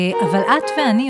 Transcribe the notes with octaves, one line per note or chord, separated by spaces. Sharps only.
F#4 A#4
G#4
C5
C5
G#4 C5
C5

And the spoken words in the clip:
אבל את ואני